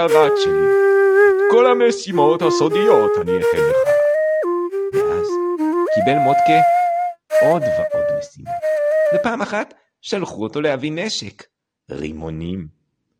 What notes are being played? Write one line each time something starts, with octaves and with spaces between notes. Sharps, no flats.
A#4
G#4
G4
F4
F4
G#4
A#4
A#4
A#4
C5
D5
D#5
F4
G4
G4
G#4
F4
D#4
F4
D#5
F5
D#5
F5
D#5
D5
F5
D#5
D5
D#5
D5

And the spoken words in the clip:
הרד שלי. את כל המשימות הסודיות אני אתן לך. מאז קיבל מוטקה עוד ועוד משימות, ופעם אחת שלחו אותו להביא נשק, רימונים.